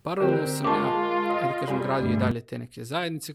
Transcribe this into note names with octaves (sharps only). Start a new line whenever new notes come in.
D3 C4 G4 A#4
G#3 A#3 F4 A5 C#6 D6
D#5 F5
G3 G#4
D2 G2